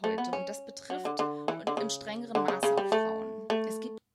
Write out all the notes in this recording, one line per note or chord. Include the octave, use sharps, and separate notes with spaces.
A3
B3
C#4
F#3
D3
D3
E3
D3
C#3
D3
C#3
C#3
G3
A3
A3